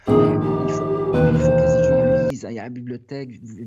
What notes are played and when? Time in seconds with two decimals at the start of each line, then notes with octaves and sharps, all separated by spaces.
0.07 A#1 G#2 D#3 G#4
0.43 G4
1.12 E1 D#2 D#3 B4
1.33 B4
1.39 C5